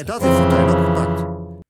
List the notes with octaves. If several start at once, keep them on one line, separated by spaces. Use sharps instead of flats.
F2 C#3 E3 C4